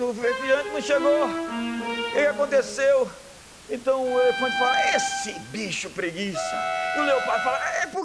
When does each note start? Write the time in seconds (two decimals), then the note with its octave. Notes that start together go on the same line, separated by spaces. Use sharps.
0.22 C5
0.58 G#4
0.91 E4
1.48 A#3
1.82 A#4
2.16 G#3
4.11 G5
6.36 E5 F#5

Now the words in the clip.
o refrigerante não chegou. O que aconteceu? Então o elefante fala: esse bicho preguiça. E o leopardo fala: é, por